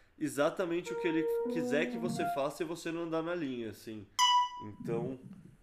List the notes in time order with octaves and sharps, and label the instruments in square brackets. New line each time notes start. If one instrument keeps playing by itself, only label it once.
[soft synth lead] A#4
B3
A#3
F5
[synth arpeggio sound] B5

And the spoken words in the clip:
exatamente o que ele quiser que você faça e você não andar na linha, assim. Então,